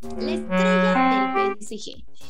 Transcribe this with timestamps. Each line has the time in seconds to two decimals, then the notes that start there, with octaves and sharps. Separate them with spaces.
0.03 D#2
0.15 D2
0.48 F#3
0.95 C4
1.35 G4